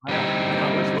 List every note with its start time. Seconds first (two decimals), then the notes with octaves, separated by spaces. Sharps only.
0.08 D3 G3 C4 D#4 G4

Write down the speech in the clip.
I know, I know. I'm Where's your